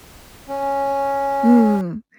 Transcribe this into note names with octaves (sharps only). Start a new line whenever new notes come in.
C#4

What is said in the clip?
うん。